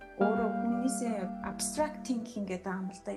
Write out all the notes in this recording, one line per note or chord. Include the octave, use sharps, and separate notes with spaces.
G3 A#3 F5 F6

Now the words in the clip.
өөрөө хүннээсээ abstract thinking гэдэг юм л да.